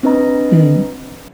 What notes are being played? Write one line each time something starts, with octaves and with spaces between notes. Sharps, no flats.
C4 D4 B4 D#5 A#5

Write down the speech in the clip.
うん。